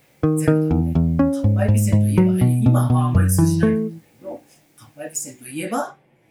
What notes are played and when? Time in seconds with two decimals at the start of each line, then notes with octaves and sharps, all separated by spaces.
0.23 D#3
0.48 D#3
0.71 E2
0.95 E2
1.19 C#4
1.44 G#2
1.68 G#2
1.92 G#2
2.18 F#3
2.41 B2
2.66 B2
2.90 B2
3.15 F#2
3.38 E3
3.63 A3